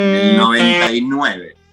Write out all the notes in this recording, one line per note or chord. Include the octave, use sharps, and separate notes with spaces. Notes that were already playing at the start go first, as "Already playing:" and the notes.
Already playing: G3
F3